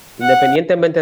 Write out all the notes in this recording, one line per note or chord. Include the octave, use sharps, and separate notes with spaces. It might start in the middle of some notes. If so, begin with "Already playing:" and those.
F#5